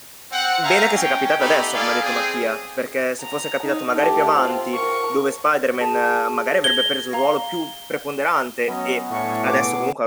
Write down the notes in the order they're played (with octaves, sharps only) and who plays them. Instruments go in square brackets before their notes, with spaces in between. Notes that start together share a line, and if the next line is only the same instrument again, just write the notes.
[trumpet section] C4 F#5
C5 E5 F5 G#5 A#5
C#4 G5
A3 B3 D#4 G4 B5
G#4 A4 D5 F5
C4 G#4
[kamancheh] A#5
D#4
A3 G4
C4 F4
A#4 C#6
[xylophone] G#4 A5
[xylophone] G#6 A#6 [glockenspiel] G7
[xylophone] F5 A#5
[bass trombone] F#3 [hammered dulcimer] B3 [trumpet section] C#4 D#5
[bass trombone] A2 [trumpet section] D4 G#5 C#6
[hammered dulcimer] B2 G#4 [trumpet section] D6